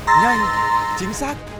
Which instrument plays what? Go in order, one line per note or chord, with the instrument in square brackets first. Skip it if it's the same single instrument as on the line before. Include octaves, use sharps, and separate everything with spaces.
[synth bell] A#5 C6 E6 A6 A#6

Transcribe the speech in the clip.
nhanh, chính xác,